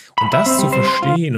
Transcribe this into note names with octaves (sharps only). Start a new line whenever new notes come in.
B5
E5
C4
G3
C5
C6
F4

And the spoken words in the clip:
Und das zu verstehen